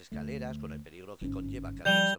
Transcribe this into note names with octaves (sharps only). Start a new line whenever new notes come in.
D2 A3
G1 G#2 C#4
F3 G3 G6 F7 G7